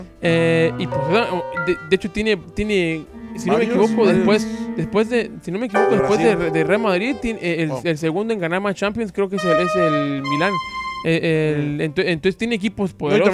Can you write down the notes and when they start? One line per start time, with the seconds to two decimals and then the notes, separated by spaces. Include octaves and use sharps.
0.25 B2 B3 F5
0.92 C5 C#5 A#5
1.55 F6 B6
3.14 A3 A#3
5.74 G4 G#4 B4 D5 F#5 G5
9.37 D#5
10.24 C6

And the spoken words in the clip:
Eh, y pues, de, de hecho, tiene, tiene si no me equivoco, varios. después, después de, si no me equivoco, De después de, Real Madrid, tiene, eh, el, Oh. el segundo en ganar más Champions creo que es el, es el Milán. Eh, ento- entonces tiene equipos No, y poderosos.